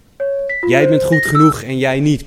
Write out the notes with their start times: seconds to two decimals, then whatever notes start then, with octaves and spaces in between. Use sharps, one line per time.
0.20 C#5
0.49 B6
0.63 F4
0.81 C5
1.12 A#6
1.35 E6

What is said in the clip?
Jij bent goed genoeg en jij niet.